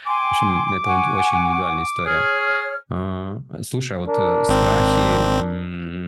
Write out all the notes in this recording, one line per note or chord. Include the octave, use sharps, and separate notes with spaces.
G5 G#5 C6 D6
F#5 G#5 C#6
G#4 C#5 F6
D4 A#4
G#1 C4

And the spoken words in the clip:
В общем, это очень индивидуальная история. А, слушай, а вот страхи